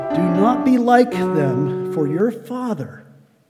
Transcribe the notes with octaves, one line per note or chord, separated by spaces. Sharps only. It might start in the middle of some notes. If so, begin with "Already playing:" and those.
Already playing: E4 G4
D4
C#4
D4
F#3